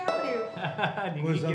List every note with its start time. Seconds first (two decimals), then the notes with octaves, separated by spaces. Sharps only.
0.08 E5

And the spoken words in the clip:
abriu. Coisa